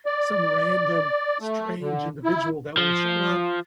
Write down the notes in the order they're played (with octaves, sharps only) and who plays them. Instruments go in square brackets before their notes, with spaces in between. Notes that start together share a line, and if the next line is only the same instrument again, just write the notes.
[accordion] D5
A3
D3
E4
[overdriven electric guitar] F3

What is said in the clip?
some random, strange individual that will show up,